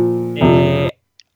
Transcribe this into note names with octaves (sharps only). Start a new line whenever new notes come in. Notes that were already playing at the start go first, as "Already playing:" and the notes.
Already playing: A#2 F3
F2 C3 F3